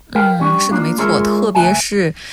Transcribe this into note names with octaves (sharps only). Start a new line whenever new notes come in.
A#4 B4 F5 G5
G3 C#4 D4
A#3 D4 F4
G#3 F4 G#4 A#4 C#5 E5
D2 B4 E5 G#5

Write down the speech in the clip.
嗯，是的，没错。特别是